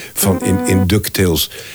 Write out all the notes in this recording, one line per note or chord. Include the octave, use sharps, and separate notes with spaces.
G3
C4
B3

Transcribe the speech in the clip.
Van in, in DuckTales.